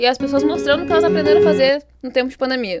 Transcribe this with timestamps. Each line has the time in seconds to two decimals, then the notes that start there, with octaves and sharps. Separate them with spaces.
0.20 C#4
0.37 G#4
0.55 C#4
0.73 C#4
0.90 G#4
1.08 F#3
1.25 G#4
1.42 F#3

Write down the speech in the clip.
E as pessoas mostrando o que elas aprenderam a fazer no tempo de pandemia.